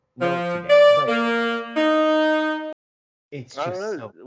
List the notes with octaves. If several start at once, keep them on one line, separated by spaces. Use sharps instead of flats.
F3
D5
A#3
D#4